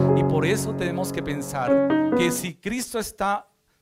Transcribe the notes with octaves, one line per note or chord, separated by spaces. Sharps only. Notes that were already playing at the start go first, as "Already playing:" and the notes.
Already playing: F#1 F#2 C#3 F#3
G#4
C#4
D#4
B3